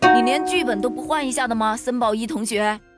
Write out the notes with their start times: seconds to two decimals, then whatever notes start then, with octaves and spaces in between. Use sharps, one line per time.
0.02 D#4 F#4